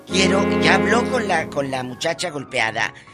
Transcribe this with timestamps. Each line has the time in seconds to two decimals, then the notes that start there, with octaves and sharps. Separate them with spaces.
0.11 F2 G#3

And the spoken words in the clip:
Quiero, ya habló con la, con la muchacha golpeada